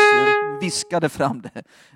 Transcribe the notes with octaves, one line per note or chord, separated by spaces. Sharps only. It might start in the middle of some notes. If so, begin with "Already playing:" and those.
Already playing: G#4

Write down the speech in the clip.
eh, viskade fram det